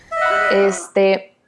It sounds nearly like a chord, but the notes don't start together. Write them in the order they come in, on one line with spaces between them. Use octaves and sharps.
E5 D#5 F#5 B5